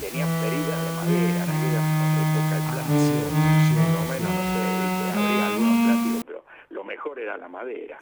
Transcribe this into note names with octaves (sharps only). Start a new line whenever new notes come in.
E3
F3
D#3
D3
D#3
E3
F#3
G#3
A#3